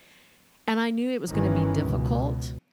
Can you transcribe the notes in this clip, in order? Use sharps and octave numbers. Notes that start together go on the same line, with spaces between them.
G1 G2 D#3 E3 C#4
C#2 B2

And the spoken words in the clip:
And I knew it was going to be difficult,